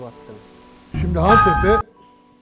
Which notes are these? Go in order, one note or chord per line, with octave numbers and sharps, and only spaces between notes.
D#2
A1 G#5 D#6 G6
F2 A2